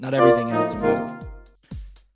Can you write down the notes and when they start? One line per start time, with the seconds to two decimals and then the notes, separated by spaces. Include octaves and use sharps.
0.18 A#3 F4 A#4 D5
0.51 A2 F3 A#3 D#4
0.82 C3 D#3 A#3 F4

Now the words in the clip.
Not everything has to move.